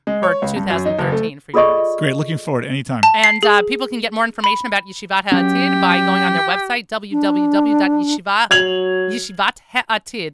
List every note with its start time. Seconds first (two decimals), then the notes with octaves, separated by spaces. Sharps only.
0.07 G#3
0.23 C#5
0.42 C#2
0.56 G2
0.70 F#2
0.86 D#4
0.99 F#1
1.12 A3
1.54 F4 G#4 A4 D5 D#5 C#6
3.03 A5
3.24 C7
3.43 G#4
4.44 B5
5.32 F#3 C#4 G4
7.11 D4
8.51 F#3 G#6 F7 F#7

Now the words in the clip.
for 2013 for you guys. Great. Looking forward anytime. And uh, people can get more information about Yeshivat Ha'atid by going on their website, www.yeshivat Yeshivat Ha'atid.